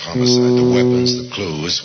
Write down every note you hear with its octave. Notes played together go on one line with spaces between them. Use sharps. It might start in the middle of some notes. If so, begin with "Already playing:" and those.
B2